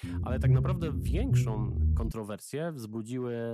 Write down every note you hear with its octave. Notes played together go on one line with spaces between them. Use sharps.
F2
D2
C3
C#2
F2
B1
B2
D1
D#2
G#1